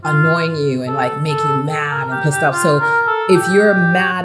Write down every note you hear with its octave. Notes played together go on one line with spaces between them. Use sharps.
F4
A4
A4
A4
A#4
G4
G4
F4
A#4
A4
G4